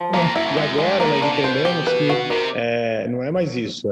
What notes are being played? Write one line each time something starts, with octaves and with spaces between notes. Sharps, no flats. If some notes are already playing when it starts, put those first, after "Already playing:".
Already playing: F3
G#2 A#3
F2
F#2 E4
F2
F#2 G#3
G2 G#3
G#2 A#3
A2
A#2 D4
B2
C5
G4
B4
F#4
C3 D#3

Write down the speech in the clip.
Lembra. E agora nós entendemos que é, não é mais isso.